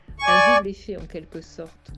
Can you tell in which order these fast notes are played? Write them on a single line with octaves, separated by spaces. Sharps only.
C#6 G#5 D5